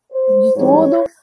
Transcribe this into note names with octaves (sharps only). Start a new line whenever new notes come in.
C5
G#2 E3 G3 C4 D#4 C#5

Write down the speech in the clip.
de tudo,